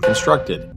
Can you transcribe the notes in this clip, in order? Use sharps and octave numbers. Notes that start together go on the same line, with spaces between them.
C5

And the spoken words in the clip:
constructed.